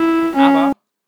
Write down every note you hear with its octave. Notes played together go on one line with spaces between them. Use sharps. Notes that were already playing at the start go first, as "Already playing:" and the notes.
Already playing: E4
C#4